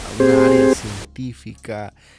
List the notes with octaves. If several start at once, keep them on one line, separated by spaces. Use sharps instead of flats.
C4 G4 G#4 C5